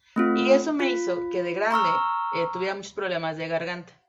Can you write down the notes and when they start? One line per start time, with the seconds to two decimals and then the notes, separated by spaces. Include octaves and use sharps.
0.16 A3 C4 F4
0.80 F4
1.71 A#5 C#6 E6 F6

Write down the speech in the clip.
Y eso me hizo que de grande eh, tuviera muchos problemas de garganta.